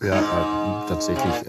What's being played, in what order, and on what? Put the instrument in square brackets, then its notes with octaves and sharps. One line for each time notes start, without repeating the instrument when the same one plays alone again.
[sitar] G2
[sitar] G#2 [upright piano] D#4
[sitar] C3
A#2